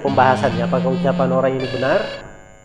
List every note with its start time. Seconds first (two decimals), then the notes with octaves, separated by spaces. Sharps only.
0.07 G#2 G#3
0.51 F3
1.60 C#5 D5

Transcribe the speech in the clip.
pembahasannya apakah ucapan orang ini benar,